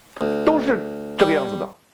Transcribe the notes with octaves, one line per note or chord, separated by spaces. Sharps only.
D2
G3